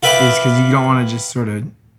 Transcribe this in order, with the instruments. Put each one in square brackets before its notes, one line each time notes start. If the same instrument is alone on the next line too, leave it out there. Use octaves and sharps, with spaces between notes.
[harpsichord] F4 B4 E5 G5 B5 D6